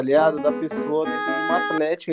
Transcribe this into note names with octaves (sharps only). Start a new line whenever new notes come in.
E3 G#3
C#4
G#3 B3
A3
G#3 B3
B3 D#4 G#4
C#4 E4
B3 D#4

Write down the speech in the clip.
ligado? Da pessoa dentro de uma atlética